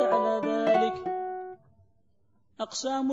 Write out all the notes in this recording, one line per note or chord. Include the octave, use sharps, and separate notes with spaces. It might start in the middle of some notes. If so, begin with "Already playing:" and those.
Already playing: F#4 D5
B4
D4
E5
F#4 F#5
F#4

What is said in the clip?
على ذلك. أقسام